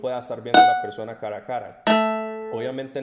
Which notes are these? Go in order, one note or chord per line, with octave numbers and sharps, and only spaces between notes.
F#5
A3